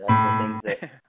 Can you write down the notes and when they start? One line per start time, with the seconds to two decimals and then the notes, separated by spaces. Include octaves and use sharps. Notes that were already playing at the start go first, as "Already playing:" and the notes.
0.08 A2 B5